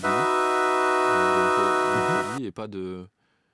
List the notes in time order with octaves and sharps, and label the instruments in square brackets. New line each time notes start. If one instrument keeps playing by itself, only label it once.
[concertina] D#4 F#4 B4 E5